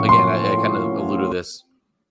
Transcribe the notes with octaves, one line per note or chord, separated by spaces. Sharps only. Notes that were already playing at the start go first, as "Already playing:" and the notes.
Already playing: A2 F3 A3 C#4 C#6
C6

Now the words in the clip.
Again, I, I kind of alluded to this